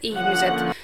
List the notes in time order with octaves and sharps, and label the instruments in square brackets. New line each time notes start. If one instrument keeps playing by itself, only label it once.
[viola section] D3 F3 A#3 C#4 F#5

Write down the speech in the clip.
ihmiset,